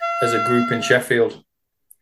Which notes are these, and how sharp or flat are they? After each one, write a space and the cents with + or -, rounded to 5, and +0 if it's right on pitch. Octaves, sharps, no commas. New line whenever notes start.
F5 -40